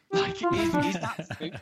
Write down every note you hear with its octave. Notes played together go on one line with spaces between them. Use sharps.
G4
F4
E4
D4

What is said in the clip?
Like, is, is that food?